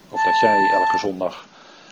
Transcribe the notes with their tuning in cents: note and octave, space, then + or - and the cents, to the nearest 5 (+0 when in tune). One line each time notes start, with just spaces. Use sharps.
A5 +5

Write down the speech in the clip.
Of dat jij elke zondag